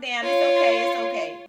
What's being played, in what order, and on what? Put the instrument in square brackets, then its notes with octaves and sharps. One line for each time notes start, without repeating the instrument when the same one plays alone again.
[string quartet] F4 C#5